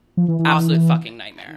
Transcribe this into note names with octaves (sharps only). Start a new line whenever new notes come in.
F3
E3
E3
E3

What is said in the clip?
absolute fucking nightmare.